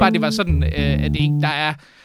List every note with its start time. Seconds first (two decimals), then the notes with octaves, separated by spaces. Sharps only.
0.01 A3
0.49 D#2
0.78 D2
1.19 D3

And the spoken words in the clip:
bare, det var sådan, øh, at det ikke, der er,